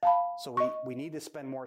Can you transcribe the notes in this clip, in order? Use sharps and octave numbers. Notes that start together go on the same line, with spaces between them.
F5 A5 B5
D#5 C#6